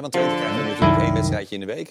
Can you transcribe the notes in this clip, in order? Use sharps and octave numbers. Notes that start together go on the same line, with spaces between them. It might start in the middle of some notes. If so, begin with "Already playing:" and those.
D3 F3 A4
C2 F#2 D#3 E4